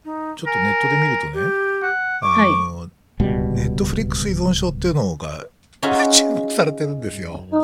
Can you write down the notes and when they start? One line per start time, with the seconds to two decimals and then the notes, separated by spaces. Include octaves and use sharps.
0.05 D#4
0.47 A#4 G#5
1.34 G4
1.83 F#5
2.23 C#6 D6
3.20 D1 C#2 B2 G3
5.82 C#4 D#4 F4 F#4 G#4 E5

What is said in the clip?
ちょっとネットで見るとね、あの、はいネットフリックス依存症っていうのが注目されてるんですよ。